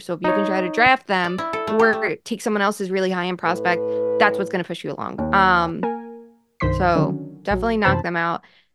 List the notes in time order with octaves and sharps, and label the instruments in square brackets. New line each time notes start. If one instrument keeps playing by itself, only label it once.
[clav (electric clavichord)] D#4 C#5
[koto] D5
E4
A4
A3
G4
A3
[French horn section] A2 B4
[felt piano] D#2
[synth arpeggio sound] A#3 A#4 G#5
C2 G2 D#3 C5 C6 B6
D3 D#3 F#3 C#4
A#1 F#3
F#2 C3 E3 C5 A5 B5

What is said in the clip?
So if you can try to draft them or take someone else's really high end prospect, that's what's going to push you along. Um, so definitely knock them out.